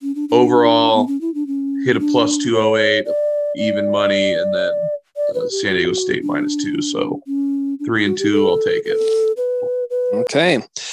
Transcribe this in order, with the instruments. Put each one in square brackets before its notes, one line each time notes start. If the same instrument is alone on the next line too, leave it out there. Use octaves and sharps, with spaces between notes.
[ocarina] C#4
D4
D4
B3
C#4
E4
D4
C#4
C#4
D4
C#5
D5
D5
D5
B4
G4
F#4
D4
C#4
D4
E4
F#4
G4
A4
A4
B4
B4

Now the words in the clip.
overall, hit a plus 208, even money, and then uh, San Diego State minus two. So three and two, I'll take it. Okay.